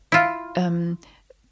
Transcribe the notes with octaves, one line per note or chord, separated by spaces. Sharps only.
E4 F4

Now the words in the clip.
ähm,